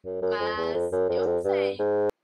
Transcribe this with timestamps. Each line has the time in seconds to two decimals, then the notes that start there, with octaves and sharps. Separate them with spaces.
0.05 F#2
0.22 F#2
0.39 F2
0.57 E2
0.74 F2
0.92 F#2
1.09 F2
1.18 F#2
1.27 F2
1.44 G2
1.79 G#2